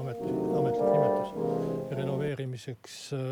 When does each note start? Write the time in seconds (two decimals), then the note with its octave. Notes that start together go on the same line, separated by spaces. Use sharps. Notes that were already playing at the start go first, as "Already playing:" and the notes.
Already playing: A#3
0.18 D2 C3 D#3 F#3 A3
0.47 A#3
0.75 D2 D3 G3
1.33 D2 C3 E3 G#3 A#3
1.61 C4
1.90 F2 C#3 F#3 A3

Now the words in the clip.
amet, ametlik nimetus. renoveerimiseks